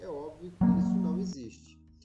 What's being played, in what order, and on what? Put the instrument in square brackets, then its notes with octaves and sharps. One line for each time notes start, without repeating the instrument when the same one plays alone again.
[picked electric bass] F#3 A#3